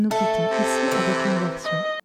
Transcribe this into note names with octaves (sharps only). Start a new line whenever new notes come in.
A3 A4
C3
E3
D#5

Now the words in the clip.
nous quittons ici avec une version